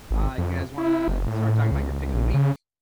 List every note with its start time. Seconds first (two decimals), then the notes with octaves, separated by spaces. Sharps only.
0.11 G#1
0.38 F2
0.78 E4
1.08 F#1
1.28 A2
1.72 C#2
2.14 A#1
2.34 C#3